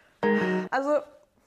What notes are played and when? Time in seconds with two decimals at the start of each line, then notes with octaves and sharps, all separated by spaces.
0.23 D#3 G#3
0.41 F#3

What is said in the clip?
Also,